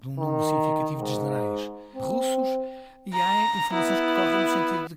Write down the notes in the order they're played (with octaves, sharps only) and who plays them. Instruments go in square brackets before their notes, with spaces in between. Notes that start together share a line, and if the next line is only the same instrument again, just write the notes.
[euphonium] D#3
G#2
C4
[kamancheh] A#5
B3 E4